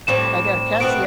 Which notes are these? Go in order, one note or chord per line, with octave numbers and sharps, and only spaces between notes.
A2 G3 C4 E7
E7
B2 A3 C4 F#4 D7